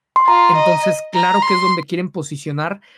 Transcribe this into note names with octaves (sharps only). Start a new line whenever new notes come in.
C6
F4 A#5
D#5
A#5
C6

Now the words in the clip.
Entonces, claro que es donde quieren posicionar.